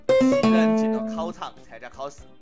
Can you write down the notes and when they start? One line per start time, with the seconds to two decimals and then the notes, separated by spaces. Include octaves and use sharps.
0.09 C5
0.20 C4
0.32 C#5
0.43 A3